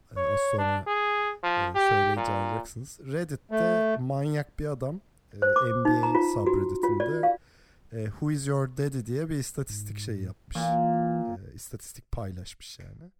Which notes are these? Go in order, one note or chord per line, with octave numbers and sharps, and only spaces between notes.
C#5
D4
G#4
F3
G4
A#2
A3
C5
D6
D#4
A#5
F4
F#4
F4
D5
F5
G#2
A#2 E3